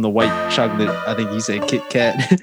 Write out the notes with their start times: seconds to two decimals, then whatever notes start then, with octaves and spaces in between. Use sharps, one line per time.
0.20 F2 F3 A3 D#5 G6
0.87 B4 D5 D#5 F6
1.58 D4 C#5
2.01 G5 A5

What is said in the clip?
the white chocolate. I think he said Kit Kat.